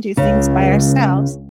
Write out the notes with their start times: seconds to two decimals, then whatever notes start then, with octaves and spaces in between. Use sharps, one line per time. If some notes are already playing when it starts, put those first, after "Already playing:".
0.17 C#2 C#3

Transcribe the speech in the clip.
do things by ourselves